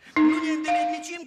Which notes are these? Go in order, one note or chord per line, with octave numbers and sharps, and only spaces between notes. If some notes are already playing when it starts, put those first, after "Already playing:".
D#4
F5